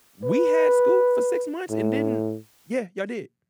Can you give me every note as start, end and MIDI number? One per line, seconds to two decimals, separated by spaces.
0.24 1.49 71
1.71 2.37 45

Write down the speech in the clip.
we had Scoot for six months and didn't. Yeah, y'all did.